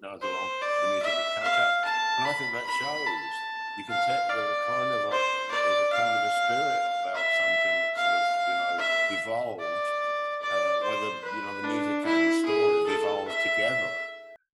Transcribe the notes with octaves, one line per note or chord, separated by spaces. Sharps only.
C5
D5
E5
F5
A5
B5
B5
A5
F5
D5
C5
D5
F5
E5
F5
E5
D5
D5
C5
B4
D4
E4
G#4
A4
E5